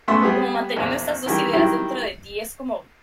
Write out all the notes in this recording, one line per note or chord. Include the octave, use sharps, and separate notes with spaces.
C#2 A3 B3 E5 C6 C#6
G3 B3 G#4 B4
A#1 E2
D#3 E3 G3
D#3 F#3 G3 E4